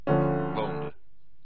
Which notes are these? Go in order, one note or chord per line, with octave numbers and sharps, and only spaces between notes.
D2 D3 F3 C#4